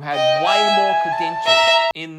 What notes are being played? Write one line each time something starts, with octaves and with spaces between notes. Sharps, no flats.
D#5 G5
E5 G#5
A5
E5 A#5